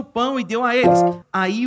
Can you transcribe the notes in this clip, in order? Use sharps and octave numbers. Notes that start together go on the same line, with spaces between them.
F3 D5 F5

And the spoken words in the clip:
o pão e deu a eles. Aí